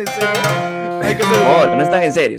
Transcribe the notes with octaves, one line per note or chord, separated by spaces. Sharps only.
C4
G#3
G3
D#3
F3
G3
F3